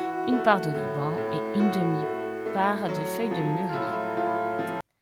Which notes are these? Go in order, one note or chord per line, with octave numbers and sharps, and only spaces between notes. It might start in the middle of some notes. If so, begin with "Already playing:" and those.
Already playing: E3 F#4
A3
A2
A2
A3 F#4
A3
A3
F#3
F3
F4
A2 E4
A2 F4
F3